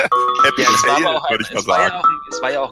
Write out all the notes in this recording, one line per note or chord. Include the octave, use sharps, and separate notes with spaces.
F#4 B4 C#6 D#6
D#6
D6 E6
C#6 D#6
D6 E6
D6 E6
E4 G#4 B4